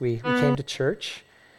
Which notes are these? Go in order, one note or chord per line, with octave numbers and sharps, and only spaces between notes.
B3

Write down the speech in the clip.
We, we came to church,